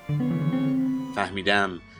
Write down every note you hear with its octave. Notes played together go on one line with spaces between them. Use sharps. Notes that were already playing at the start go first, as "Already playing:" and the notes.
D3
B3
E3
D3
C4